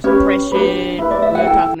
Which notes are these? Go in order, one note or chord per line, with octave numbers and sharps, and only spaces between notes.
C#4 G4 B4 C#5
D4 G4 B4
E4 B4
D5
E5
F#5
E4 A4 G5